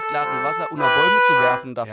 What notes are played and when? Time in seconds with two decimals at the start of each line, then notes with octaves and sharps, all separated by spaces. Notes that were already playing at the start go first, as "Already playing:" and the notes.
Already playing: A4
0.21 G3 C4 F4
0.77 C4 E4 G4 B4
1.35 C4 E4 G4